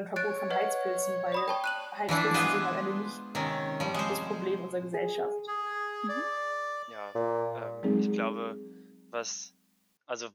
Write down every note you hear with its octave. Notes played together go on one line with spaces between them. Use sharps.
C#5 F#6 A6 D7
B4 D#5 F#5
D5 B5 D#6
G5 A5 C#6
F#6 D#7 F#7
E3 F3 D4 E4
G#3 B3 F4 B4 C5
C3 D#3 C#4
F3 G3
G#3 C5
G#4
G#4
D5
A#2
F#3 G#3 C4 D#4 G#4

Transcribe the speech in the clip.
ein Verbot von Heizpilzen, weil Heizpilze sind am Ende nicht das Problem unserer Gesellschaft. Mhm. Ja, ähm, ich glaube, was also